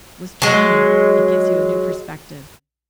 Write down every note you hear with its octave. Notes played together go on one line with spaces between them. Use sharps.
F#3 G#3